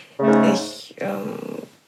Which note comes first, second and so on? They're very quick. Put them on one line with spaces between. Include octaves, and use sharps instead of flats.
C#3 A3 G#2